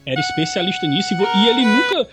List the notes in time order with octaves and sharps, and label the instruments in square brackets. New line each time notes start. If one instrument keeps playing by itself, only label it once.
[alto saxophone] F#5
[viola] A#4
B4